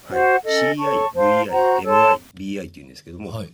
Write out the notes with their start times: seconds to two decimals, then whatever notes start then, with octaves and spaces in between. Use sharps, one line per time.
0.09 F#4 C5 F#5
0.44 C#4 A4 D#5
0.79 A4 C#5 A5 C#6
1.14 C5 F5 A5 C6
1.49 F#4 C5 F#5 A#5
1.84 A4 C#5 A5 C6